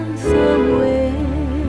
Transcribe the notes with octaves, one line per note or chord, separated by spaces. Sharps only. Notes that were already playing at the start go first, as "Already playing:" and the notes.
G#3 C4 E4 G#4 B4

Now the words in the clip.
所有的